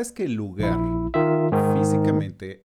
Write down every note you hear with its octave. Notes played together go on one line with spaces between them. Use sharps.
A#1 E4
D#3 F4 E5
G#2 D#3